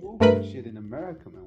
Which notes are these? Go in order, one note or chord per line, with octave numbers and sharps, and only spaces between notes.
G2 A3 A#4 B4 B5